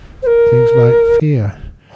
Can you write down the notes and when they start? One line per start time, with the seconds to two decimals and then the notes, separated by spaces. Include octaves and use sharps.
0.22 C5
0.26 A#4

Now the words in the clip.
Things like fear